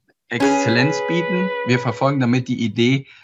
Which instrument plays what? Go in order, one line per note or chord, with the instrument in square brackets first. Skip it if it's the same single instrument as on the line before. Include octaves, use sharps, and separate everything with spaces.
[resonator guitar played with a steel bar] C#4 G#4 [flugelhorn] B4